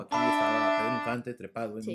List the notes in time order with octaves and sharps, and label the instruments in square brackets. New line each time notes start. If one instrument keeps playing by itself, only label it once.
[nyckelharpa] D4 [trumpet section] E5 [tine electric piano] A5 B5